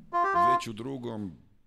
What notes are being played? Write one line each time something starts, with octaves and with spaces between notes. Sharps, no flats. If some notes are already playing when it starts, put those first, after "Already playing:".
F4
G4
F4